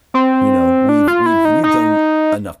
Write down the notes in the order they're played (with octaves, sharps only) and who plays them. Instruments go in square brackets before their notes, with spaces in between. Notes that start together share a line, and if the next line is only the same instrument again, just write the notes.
[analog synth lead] C4
D4
F4
E4
D#4
D#4